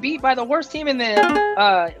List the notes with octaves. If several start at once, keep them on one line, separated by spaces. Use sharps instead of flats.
G#4
F4
D4
G#4